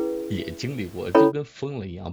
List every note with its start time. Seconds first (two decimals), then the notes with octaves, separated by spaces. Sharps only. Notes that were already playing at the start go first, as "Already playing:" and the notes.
Already playing: C#4 E4 G#4 B4
1.15 C#4 E4 A4 C#5 B5